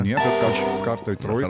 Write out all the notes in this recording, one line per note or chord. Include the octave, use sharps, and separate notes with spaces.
G2 C3 B3 A#4 E5 A5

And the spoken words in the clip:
Нет, это как с картой Ну, тройка.